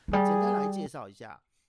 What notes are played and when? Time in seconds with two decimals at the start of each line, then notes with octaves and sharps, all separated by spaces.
0.08 F3
0.13 G3 G#4